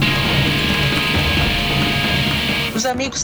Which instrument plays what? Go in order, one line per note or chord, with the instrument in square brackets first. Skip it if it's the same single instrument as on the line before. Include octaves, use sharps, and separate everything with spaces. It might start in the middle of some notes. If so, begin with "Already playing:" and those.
[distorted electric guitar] G#3 A#3